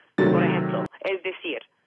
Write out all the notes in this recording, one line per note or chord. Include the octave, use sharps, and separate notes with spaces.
C3 D#3 F#3 A3 A6